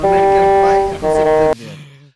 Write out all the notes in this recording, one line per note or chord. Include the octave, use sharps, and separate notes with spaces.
G3
D#3
D#3
D#3